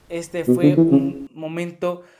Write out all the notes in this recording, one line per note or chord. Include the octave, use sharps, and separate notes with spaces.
B2
D3
E3
C#3